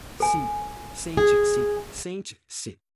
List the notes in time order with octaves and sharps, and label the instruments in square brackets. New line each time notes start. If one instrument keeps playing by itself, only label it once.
[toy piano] A4 G#5
[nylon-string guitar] G#4